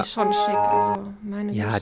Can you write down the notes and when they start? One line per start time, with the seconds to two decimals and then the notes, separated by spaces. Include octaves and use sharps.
0.18 G#4 G#5
0.36 G#3 G#5
0.54 G#2 A#5
0.71 G#4 A#5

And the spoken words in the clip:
Die ist schon schick, also meine Ja, Güte.